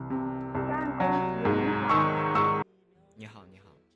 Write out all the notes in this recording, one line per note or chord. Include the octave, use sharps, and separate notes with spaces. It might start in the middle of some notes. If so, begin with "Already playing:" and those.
Already playing: C2 E3
C3
C2
F#3
G#2
D#3 C#6 E6
G#2 C#6 E6